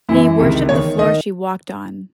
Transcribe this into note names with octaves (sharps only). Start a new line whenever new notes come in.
F#2 E3 E4
C#2 C3 D#3
E2 D#3 C#5
D#3 D#5